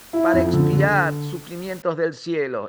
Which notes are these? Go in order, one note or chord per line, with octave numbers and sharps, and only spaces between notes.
E4
F2
D3
D3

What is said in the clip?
para expiar sufrimientos del cielo.